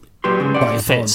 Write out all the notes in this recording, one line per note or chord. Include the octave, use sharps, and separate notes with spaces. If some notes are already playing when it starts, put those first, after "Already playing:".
A#2 F#3 G4 B4 C6
G#2 C#3
D5 F#5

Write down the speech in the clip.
quite important Fits.